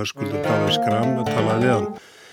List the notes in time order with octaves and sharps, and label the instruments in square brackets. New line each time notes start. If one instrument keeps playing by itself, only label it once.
[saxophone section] C#3
D3
[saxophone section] D#3 [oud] F3
[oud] A#3
G#3
A3
D3
[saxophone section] E3 [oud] G3
[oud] F#3
G3
G#3